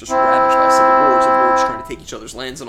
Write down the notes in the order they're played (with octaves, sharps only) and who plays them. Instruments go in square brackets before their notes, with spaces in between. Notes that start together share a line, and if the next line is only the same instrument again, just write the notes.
[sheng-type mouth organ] C4 E4